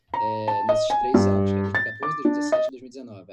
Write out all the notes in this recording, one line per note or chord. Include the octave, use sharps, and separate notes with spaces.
A#5
A5
D#5
G#5
G2
A6
D6
D4
D#5